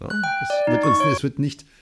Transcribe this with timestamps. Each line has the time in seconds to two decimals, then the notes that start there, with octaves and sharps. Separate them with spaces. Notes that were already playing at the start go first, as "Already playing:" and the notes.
0.10 F#6
0.24 G5
0.50 D5
0.67 D#4
0.83 C#6
1.00 C#5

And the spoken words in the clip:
Ne? Es wird uns, es wird nicht